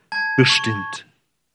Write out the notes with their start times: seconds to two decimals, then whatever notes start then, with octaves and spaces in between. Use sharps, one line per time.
0.12 A5 G#6
0.50 C#6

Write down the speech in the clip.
bestimmt.